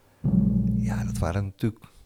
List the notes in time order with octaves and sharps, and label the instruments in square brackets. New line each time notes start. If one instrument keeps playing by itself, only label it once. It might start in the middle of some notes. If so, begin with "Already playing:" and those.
[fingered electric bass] A#1 C#3 F#3 G#3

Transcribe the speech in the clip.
Ja, dat waren natuurlijk